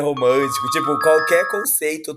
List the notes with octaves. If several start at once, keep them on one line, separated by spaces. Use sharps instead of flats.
C#6
C#6
D#6
C#6
D#6
E6
G#6
A6